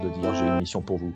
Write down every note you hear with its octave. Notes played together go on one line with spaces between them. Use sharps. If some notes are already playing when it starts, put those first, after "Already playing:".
Already playing: A3
C4 E4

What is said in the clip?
de dire J'ai une mission pour vous.